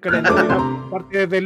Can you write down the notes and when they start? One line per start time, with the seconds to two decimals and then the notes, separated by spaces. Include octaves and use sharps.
0.08 A#2 F6
0.28 A3 D4 D6
0.49 C3 C6
0.59 A#5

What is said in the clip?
calendario parte desde el